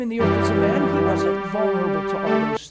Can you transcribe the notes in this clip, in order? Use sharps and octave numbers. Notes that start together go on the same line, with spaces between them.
F#2 E3 G3 G4
A3 A4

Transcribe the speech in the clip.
in the earth as a man. He wasn't vulnerable to all those